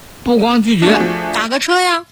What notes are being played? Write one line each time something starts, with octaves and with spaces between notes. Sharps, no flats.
F3 A3 D4 F#4 G#4